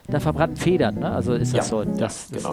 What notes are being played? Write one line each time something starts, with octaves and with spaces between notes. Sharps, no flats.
B2 G3
D#2
D#3 G3 B3
C2
A#2 G3 B3
G#2
F3 A#3 D4
F#2
D#3 G#3
B2
G3 A#3 D4
A2
F3 G#3 C#4